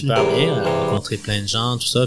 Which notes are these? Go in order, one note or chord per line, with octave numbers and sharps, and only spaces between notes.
E2 C3 G3 A#4
E2 C3 G3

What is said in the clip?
super bien. Elle a rencontré plein de gens, tout ça.